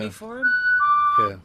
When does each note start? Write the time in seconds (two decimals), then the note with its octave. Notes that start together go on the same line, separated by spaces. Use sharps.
0.42 F#6
0.80 D6